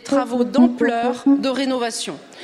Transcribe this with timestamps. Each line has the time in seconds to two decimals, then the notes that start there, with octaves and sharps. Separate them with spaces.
0.12 C#4
0.35 B3
0.58 B3
0.80 A#3
1.03 B3
1.26 C#4